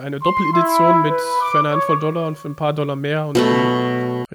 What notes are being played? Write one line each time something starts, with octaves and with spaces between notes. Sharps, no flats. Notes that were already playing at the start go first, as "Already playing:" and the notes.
C6
E4
B4
D6
C#5
B2 F#3 A3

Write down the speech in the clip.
eine Doppeledition mit für eine Handvoll Dollar und für ein paar Dollar mehr und die habe